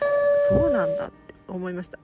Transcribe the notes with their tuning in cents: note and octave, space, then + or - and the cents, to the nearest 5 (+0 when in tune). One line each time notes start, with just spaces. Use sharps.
D5 -35